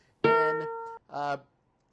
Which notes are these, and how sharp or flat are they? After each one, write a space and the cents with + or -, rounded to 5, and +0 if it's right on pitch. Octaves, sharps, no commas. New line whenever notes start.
A#4 -30